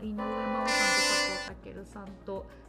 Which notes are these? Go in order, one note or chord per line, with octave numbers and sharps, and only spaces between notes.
C4 B4 D5
D4